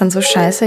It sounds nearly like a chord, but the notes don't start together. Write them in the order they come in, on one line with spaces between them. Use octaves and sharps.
C5 C#5 G#5 A4 G4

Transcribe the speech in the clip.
dann so scheiße